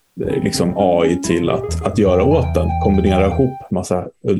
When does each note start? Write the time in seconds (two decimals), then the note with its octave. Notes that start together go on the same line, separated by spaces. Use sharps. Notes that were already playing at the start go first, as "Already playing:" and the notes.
0.24 E3
0.29 C#3 C4
0.42 E3
0.54 C#3 C4
0.67 G3
0.80 G3 C#4
1.04 C#4
1.24 G3 E4
1.30 F3 F4
1.43 C#3
1.47 G4
1.56 A#2
1.64 E2 G#4
1.81 G#4
1.93 G2
2.06 F2 G5
2.19 E2
2.31 E2 G#5
2.44 G5
2.56 G#5
2.69 G5
2.81 G5
2.94 G5
3.07 G5
3.19 F5
3.31 G5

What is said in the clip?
liksom AI till att, att göra åt den. Kombinera ihop massa